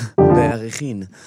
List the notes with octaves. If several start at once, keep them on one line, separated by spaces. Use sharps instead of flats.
F2 D3 F3 G3 G4
F3 F4